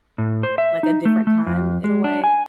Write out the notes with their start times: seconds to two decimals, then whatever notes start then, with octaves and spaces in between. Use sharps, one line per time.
0.18 A2
0.43 C5
0.58 E5
0.83 D#4
1.05 A3
1.27 A3
1.46 F2
1.84 G#3
2.04 D4
2.24 G#5